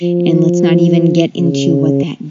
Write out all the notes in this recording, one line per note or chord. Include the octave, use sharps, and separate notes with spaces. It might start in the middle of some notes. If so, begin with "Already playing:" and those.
Already playing: F3
C#3